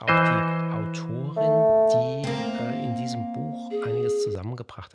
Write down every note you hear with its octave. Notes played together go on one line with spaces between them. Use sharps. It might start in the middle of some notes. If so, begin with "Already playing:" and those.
E3 C5 D#5
A3
A#3 C4
G#4